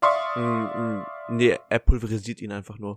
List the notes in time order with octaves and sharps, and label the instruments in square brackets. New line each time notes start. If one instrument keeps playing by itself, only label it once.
[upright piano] D5 E5 F5 C6 C#6 D#6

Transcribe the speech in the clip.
Mm, mm, nee, er pulverisiert ihn einfach nur.